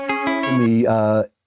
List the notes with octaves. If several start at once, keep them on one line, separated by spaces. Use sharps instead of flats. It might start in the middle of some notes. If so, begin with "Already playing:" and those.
Already playing: C#4
G#4
E4
C#5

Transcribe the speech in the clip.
in the uh,